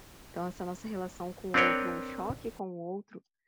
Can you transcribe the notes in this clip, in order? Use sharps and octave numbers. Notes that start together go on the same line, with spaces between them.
C4 D4 A#4 B4 C#5 G5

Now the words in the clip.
Então, essa nossa relação com o outro, o choque com o outro,